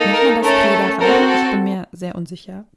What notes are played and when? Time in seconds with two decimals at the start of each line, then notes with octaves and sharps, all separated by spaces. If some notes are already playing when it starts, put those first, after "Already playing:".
Already playing: A#3 D#4 A4
0.14 A#4
0.42 A3 C#4 A4 A#4
0.99 C4 F#4 A4 A#4
1.28 A4